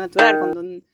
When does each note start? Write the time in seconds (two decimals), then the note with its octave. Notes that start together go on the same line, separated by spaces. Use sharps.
0.19 D#3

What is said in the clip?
natural, cuando